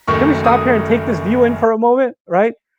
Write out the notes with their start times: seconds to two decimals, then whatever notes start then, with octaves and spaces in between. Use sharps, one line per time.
0.08 F#1 F#2 D#3 A3 C#6
0.44 D#6